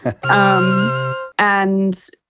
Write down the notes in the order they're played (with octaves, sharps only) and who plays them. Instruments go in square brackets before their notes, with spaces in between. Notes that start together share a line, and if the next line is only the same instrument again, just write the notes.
[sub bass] C3 [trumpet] C5 [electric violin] F6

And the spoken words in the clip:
um, and